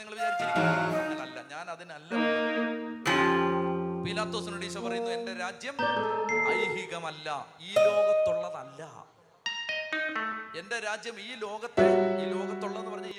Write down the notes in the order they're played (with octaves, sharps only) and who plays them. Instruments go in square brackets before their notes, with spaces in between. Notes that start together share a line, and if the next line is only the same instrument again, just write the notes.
[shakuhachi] F5
[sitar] B2
E2 G#2 F#3
[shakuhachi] D#4
[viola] A#3 D#4
[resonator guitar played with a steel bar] F2 F3 C#4 [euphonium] G4
[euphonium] A#3
[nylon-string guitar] B3 D5 [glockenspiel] A#5 [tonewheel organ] G6
[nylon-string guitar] G#3 [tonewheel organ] A4
[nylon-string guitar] D#2 [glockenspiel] C7
[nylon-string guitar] F#4 G4 A#4
[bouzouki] D#5
[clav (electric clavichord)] A#5
D#5
D#4
A3
[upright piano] F#3 G3 F#4 E5